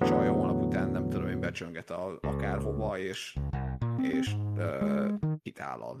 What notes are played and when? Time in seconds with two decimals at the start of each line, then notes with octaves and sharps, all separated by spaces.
0.01 E2 A2 D3 F#3 B3
2.24 C#2
3.36 C#2
3.53 C2
3.81 A#2
3.98 C4
4.13 C4
4.27 G#2
4.81 G#3
5.23 D#3